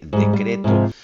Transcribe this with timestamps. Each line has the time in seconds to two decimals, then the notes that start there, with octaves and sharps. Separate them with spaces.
0.13 G#2 G3
0.33 G3
0.64 G#2 C3 F3